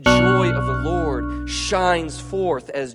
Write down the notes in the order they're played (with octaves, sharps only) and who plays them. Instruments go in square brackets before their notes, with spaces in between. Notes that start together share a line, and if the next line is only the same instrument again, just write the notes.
[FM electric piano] B1 B2 D4 C#6 F6 F#6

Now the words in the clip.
joy of the Lord shines forth as